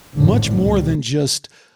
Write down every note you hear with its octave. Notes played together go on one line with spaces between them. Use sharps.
G#1 F2 A2 D3
C#2 B2 G3